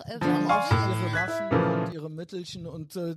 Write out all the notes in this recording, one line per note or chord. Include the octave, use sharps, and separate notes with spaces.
D3 F3
D5 F5 G#5 C6 C#6
A2
F#6 G#6 B6
E4
A#2 C#3 E3 F3 A3